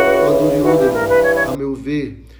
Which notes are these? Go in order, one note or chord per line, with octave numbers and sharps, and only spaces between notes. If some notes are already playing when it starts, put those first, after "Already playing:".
Already playing: C#2 C#3 E3 F#4
G2 E3 F#4
G4
A#4
B4
C#5
C#5